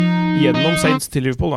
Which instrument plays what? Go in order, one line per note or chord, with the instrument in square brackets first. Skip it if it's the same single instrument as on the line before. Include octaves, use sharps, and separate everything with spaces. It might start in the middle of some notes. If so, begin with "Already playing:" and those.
Already playing: [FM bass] F3 [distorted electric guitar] D#4
[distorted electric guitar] D#4
C4